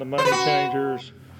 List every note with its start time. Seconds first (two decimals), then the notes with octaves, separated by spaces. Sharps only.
0.18 C5
0.25 B4
0.32 F#4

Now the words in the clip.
the money changers,